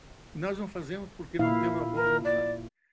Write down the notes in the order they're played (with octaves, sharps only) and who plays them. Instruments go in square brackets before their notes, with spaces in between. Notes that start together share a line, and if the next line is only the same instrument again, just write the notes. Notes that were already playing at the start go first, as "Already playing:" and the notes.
[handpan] A#2 E4 F5
[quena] A#4
D5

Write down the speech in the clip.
E nós não fazemos porque não temos a boa vontade